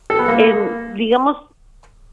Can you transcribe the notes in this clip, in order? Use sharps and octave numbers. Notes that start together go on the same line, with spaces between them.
A4
B3
A#3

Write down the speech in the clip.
em, digamos,